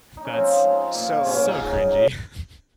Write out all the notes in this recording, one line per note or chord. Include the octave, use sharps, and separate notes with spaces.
D#4
C#4
F3 C4
G#3
A#2
G#2 C#4
D#4
G#2
D#4
F#3